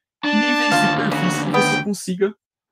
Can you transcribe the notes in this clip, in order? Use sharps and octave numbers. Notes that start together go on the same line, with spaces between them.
D4 A5
D#2 D3 F4 F5
C#3 F#4
B3 G5